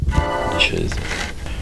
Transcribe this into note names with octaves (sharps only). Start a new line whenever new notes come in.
E2 C3 F3 D4 B5 F#6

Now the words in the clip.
des chaises.